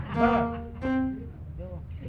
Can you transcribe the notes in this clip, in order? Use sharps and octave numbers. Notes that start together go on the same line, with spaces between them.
A#3
C4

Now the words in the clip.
બરોબર જો